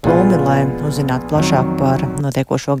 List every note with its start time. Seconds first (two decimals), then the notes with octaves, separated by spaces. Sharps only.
0.03 A#1 A#2 G#3 B3 F4
1.35 F2 D#3 F#3